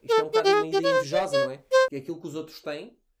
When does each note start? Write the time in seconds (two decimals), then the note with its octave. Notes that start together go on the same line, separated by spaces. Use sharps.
0.09 A#4
0.12 A4
0.33 A4
0.44 G4
0.53 G#4
0.72 G4
0.83 C#5
0.92 C5
1.12 D5
1.32 C#5
1.72 C5